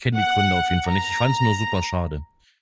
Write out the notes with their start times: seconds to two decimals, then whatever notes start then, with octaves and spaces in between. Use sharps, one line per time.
0.15 F#5
0.89 A#5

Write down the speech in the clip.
kenne die Gründe auf jeden Fall nicht. Ich fand es nur super schade.